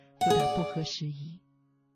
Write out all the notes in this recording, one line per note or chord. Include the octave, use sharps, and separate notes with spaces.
F#5
G#4
D5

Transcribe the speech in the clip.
有点不合时宜。